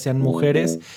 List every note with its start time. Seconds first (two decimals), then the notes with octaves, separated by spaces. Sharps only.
0.20 E2
0.51 E2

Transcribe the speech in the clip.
sean mujeres,